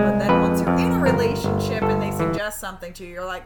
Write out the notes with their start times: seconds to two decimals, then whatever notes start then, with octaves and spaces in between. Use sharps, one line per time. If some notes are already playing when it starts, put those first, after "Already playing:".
Already playing: C2 G#3
0.29 F2 B4
0.67 F2
1.06 G1 A#4
1.44 G1
1.82 G1 A4
2.20 E3